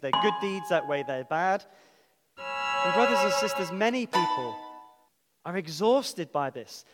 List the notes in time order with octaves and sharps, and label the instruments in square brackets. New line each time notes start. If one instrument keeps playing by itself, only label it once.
[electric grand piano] G#5 [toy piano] C6
[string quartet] C#5 G#5 B5 E6 F6
[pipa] B3 D#4 A5 B5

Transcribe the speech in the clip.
their good deeds outweigh their bad. And, brothers and sisters, many people are exhausted by this.